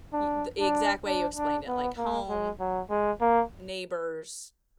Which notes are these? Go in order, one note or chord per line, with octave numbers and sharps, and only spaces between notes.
D4
D4
D4
D4
B3
A#3
G#3
F#3
G#3
A#3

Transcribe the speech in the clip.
the exact way you explained it, like home, neighbors,